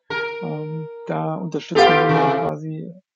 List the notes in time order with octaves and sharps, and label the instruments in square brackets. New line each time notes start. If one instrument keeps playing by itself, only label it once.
[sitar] A#4
[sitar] B3 F4 G4 [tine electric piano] A4 F5
[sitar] C3 E3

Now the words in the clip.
Ähm, da unterstützen wir quasi